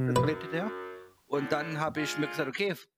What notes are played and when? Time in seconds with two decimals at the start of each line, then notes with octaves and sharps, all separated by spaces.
0.16 F#2 B4
1.34 A2 D3
1.97 G#3 D4 F4